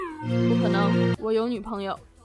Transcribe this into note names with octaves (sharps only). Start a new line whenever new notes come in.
A#2 F3 A#3 C5 C6
A#4 A#5